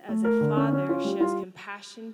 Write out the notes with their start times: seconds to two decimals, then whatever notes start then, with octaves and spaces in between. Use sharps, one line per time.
0.09 A3
0.24 A#4
0.41 D3
0.57 C#4
0.73 C#4
0.89 F4
1.04 G3
1.20 F4